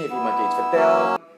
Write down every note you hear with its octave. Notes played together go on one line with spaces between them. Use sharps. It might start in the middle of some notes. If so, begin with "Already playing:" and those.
Already playing: E6
B3 E4
F#3 A#3 C#4